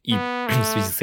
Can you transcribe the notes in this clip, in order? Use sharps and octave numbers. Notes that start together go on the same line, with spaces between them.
B3
A3